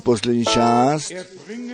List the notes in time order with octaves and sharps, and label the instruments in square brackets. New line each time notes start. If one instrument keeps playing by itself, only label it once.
[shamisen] E3 C#5 E5 [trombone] A4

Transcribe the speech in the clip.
poslední část,